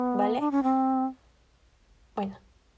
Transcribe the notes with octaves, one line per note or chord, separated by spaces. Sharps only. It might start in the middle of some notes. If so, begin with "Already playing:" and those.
Already playing: B3
D4
C#4
C4